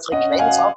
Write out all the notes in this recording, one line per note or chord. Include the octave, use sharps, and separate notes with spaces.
C#4 D#5 F#5
F#5
F5 G#5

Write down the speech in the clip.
Frequenz ab.